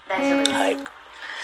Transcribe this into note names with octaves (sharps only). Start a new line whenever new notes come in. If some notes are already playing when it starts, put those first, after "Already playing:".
C#4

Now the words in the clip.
大丈夫です、はい。